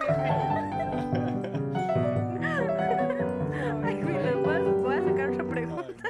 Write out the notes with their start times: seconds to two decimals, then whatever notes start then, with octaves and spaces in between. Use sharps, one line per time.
0.04 D5
0.08 D2 E5
0.19 G5
0.29 D2 A5
0.40 G5
0.50 G2 A5
0.72 D3 G5
0.92 B3 G5
1.12 B2
1.33 G3
1.54 C#3
1.75 F#3 F#5
1.89 E5
1.95 B2
2.03 D5
2.16 B2
2.38 E2
2.58 G3 C#5
2.69 E5
2.79 G3 F#5
2.89 F#5
2.99 B3 C#5
3.19 F#2 B4
3.40 D2
3.62 D3
3.83 G3
4.02 C#3
4.14 C#5
4.24 C#3 B4
4.34 G4
4.44 F#2 B4
4.55 B4
4.65 G3 G4
4.85 B3 G4
5.00 F#4
5.06 F#2 G4
5.28 B3
5.48 E2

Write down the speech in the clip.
Qué bueno. Ay, güey, les voy, a, voy a sacar otra Ay, pregunta.